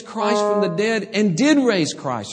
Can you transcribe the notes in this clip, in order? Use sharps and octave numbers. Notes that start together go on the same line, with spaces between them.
G#3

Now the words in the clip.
Christ from the dead and did raise Christ